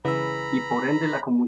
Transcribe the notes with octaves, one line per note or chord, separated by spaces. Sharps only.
C#3 E3 B4 A#5 B5 E6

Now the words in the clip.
y por ende la,